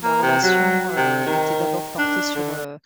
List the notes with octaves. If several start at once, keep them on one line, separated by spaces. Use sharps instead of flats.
A#3
C3
F#3
C3
D#3
D4
D3